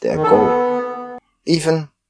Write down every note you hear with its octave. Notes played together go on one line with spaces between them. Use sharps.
D#3
A4
B3